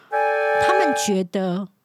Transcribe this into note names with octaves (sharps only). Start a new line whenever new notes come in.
A4 D5 G5 G#5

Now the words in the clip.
他们觉得